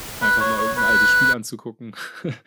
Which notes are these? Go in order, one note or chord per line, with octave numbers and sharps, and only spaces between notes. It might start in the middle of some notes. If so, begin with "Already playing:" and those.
B4
C#5
C#5
B4